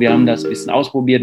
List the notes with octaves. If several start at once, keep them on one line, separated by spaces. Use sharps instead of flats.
D#3 G#3 C4 D#4 G4
G4 A#4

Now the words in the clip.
Wir haben das ein bisschen ausprobiert.